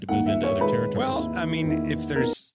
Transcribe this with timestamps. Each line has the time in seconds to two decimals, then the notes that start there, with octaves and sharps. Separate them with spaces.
0.08 D#2 D#3 A#3 E4 F#5
0.26 E5
0.43 C#5
0.60 G#2 D#3 G#3 D#4 B4
1.12 D#2 D#3 A#3 E4
1.64 E2 D#3 A#3 E4
2.16 B3 D#4 A#4